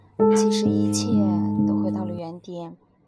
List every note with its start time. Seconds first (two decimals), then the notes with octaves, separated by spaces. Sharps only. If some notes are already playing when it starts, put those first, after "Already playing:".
0.19 G#3 A4
0.65 G#2
1.12 G#2
1.58 G#2